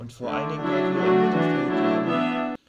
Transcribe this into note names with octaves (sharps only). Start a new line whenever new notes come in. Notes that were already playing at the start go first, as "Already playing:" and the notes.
D3 A3 D4
F#3 D4 E4
F#3 A3 D4 F#4
E3 D4
F#3 A3 D4 E4
E3 B3 D4 E5